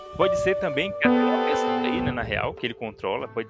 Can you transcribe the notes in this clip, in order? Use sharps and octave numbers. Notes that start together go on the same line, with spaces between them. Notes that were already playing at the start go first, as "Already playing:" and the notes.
D5
B3 C4 A4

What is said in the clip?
Pode ser também que até uma pessoa aí, né, na real, que ele controla, pode